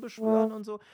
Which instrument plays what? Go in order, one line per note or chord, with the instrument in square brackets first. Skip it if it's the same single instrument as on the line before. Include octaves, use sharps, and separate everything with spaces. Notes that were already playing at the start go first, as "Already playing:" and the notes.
[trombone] A3